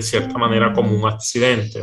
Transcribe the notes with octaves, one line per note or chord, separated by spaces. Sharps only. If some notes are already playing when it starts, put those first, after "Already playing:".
C4
G#3
G3